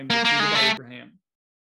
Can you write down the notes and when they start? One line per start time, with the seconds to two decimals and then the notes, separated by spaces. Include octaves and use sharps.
0.10 A#3
0.25 A#3
0.40 G#3
0.55 A3